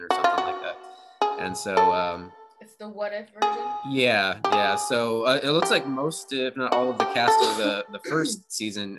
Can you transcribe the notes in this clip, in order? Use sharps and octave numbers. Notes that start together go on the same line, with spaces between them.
F#4
F4
F#4
G#4
A4
G#4
G4
G#4
G4
F#4
G4
A4